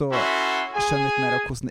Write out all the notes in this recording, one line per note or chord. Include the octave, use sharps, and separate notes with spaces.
C#4 E4 F#4 A4 E5 C6
G#4 G#5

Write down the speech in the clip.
til å skjønne litt mer av hvordan